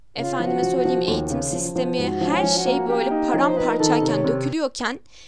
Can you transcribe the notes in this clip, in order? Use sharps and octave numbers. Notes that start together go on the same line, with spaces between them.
C#3 F4
F3
F#4
F3
F#4
F3
D#2
C#3
F3
F3
G#2 F#4
F3
C#4
F3
F#4
A#3
A#3 G4
D#4
F3 C#5
C5
D#4 B4
A#4
D#3 A4
C3
C#5
C3